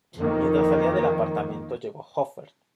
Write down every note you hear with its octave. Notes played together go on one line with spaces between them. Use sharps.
F2 D#3 A#3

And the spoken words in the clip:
Mientras salía del apartamento llegó Hoffert,